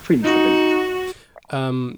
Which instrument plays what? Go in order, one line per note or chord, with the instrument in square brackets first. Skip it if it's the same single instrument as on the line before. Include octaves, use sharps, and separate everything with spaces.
[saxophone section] D#4 [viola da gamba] F#4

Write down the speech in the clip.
Freelancer bin. Ähm,